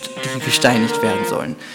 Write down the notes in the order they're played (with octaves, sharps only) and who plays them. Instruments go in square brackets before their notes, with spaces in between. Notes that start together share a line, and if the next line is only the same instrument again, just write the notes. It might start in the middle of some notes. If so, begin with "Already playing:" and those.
Already playing: [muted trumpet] C5
[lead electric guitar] C3
[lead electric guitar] D#3 [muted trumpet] A#4
[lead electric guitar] D3
[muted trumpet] A#4
[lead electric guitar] F3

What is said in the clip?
die gesteinigt werden sollen.